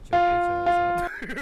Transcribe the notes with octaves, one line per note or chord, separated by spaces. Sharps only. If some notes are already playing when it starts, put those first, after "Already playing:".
F4
F4